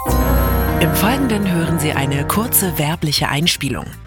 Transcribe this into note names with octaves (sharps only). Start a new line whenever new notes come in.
D#3 B3
F#2 C#4
F#2
A#3
F#3
D#3 A#3
F#2
F#2
F#3
D#3
F#2
F#2
F#3
D#3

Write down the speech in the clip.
Im Folgenden hören Sie eine kurze werbliche Einspielung.